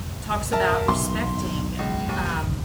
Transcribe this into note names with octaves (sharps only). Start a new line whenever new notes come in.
A#4 E5 A5
B1 C6
C#2
D#2